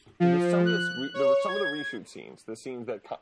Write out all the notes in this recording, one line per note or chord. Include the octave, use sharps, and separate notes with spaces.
F3
F#6
C#5
G#6